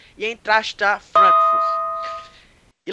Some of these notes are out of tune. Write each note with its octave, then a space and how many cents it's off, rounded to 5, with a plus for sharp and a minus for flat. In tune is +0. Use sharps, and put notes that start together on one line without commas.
E5 +0 C6 +0 D#6 +0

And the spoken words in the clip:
e Eintracht Frankfurt. E